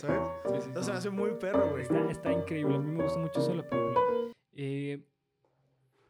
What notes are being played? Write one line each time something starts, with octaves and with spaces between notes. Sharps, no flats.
E2 C#5
B2 G3 A#3 D5
B2
A#3
F#2 D5
E3 G3 A#3
F#2 D5
C#3 G3 A#3
E2 C#5
C#3 E3 A#3 D5
A#2 C#5
B4
A#3